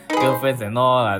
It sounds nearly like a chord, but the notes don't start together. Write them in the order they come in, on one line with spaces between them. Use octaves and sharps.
D#4 B4 G#4 C5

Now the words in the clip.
girlfriends and all.